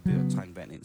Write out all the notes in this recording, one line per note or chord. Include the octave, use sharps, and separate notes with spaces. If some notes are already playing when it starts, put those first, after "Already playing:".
C#3 F#3 B3